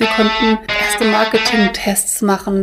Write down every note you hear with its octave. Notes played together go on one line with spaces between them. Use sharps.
A3
G#3
A3
A3
B3
A#3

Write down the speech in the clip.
wir konnten erste Marketing-Tests machen.